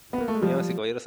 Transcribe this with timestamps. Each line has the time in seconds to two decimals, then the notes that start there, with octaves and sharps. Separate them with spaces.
0.13 B3
0.20 A#3
0.28 A3
0.34 G#3
0.41 F3 G3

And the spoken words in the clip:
Y y caballeros,